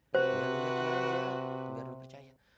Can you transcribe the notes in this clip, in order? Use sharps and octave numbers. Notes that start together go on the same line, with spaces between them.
C3 F#4 B4 C5